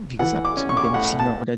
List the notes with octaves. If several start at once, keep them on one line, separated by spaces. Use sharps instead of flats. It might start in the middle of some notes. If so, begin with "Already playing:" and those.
E3 F#5
D6
C#4
C#6
D6
C#6
A2 F#5
A5